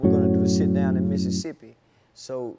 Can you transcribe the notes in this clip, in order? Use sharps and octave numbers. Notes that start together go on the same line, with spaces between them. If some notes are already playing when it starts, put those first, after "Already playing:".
F#2 A2 F#3